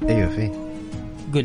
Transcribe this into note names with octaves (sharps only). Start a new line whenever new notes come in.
D#4